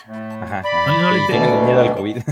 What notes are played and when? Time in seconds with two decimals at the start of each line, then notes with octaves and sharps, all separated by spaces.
0.07 A2 A3
0.65 D5 B5
1.28 D2 B2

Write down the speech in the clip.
Ajá, ajá. No- no le y te- tenganle miedo al COVID.